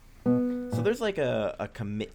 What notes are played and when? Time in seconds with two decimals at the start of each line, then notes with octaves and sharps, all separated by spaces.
0.26 B2 B3
0.72 A#2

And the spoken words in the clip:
So there's like a a commit.